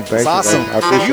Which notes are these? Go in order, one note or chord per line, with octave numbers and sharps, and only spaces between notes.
E3
F3
G3